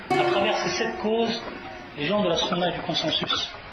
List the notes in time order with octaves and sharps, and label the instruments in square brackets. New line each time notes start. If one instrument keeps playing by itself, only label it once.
[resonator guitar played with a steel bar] F4 F#4